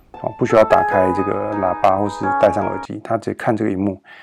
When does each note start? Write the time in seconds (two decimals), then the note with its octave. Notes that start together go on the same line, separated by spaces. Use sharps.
0.14 A5
0.50 A4
0.70 G#4
0.91 B4
1.18 D#5
1.52 D#4
2.23 C#4
2.61 A#4